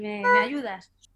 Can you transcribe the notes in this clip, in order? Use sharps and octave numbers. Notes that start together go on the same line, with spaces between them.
B4